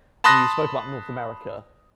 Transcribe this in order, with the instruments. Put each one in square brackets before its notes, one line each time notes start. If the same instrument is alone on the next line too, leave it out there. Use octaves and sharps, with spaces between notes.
[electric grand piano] A5 B5 C6 D#6 F#6 A#6